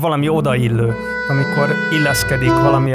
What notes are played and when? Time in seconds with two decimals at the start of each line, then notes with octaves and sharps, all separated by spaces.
0.17 B1 G#3 A3
0.89 B4
1.34 D3 F3 G#3
2.05 A#1 G2
2.44 C3 E4